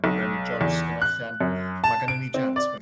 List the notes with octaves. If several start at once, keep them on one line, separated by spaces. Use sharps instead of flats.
B1
E2
F#6
F#2
A5
D7
C4
D5